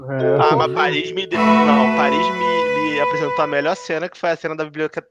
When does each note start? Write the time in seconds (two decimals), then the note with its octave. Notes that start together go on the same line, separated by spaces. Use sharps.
0.19 F#4 A4 D#5
1.32 A3 F#4 B4 E5
1.71 B4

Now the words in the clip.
É, Ah, mas Paris me. de- Não, Paris me, me apresentou a melhor cena, que foi a cena da biblioteca-